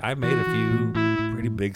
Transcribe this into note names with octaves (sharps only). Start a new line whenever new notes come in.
E3 F#4
E3
A2
A2 E4
A2
A2